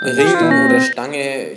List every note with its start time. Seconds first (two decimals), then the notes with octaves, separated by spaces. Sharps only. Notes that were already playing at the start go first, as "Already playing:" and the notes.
Already playing: G6
0.18 G#4
0.26 G4
0.34 F4
0.43 E4
0.51 C#4 A#6
0.68 C4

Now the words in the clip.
Ring Stange. oder Stange,